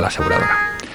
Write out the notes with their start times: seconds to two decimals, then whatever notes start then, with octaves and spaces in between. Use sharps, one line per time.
0.20 D#4
0.30 A#4
0.39 G#4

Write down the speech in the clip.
la aseguradora.